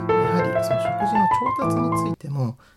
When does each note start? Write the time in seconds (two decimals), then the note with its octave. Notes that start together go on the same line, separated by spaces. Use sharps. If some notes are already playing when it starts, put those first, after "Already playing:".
Already playing: A2 F3
0.09 A4
0.24 A4
0.39 C5
0.55 E5
0.71 E5
0.85 F5
1.00 G#5
1.15 A5
1.31 B5
1.46 C6
1.62 A2 E3 D6
1.77 D6
1.92 C6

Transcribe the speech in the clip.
やはりその食事の調達についても